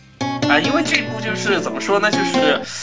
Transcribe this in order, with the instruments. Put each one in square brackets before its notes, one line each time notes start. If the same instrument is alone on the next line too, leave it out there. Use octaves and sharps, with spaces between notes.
[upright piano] B2 [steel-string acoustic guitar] C#4
[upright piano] B2 [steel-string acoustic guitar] D4
[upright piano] B2 [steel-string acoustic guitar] C#4
[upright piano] A3 [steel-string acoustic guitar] D4
[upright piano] B2
F#3
A3
E4
F3
[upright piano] F3 [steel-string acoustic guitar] C#4
[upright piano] A3 [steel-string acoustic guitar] C4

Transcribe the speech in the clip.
啊，因为这部就是怎么说呢，就是，